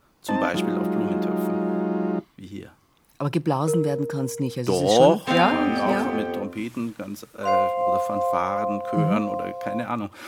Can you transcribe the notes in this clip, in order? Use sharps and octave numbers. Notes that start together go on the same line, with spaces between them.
C4 D#4 A5
F#3 G#3 D#4 F4
A#4
F2 B3 C4 G4 F5 G5
C5 F5 C6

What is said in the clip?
zum Beispiel auf Blumentöpfen, wie hier. Aber geblasen werden kann es nicht. Also es ist Doch, schon, ja, kann auch ja. mit Trompeten ganz, äh, oder Fanfaren, Chören oder keine Ahnung.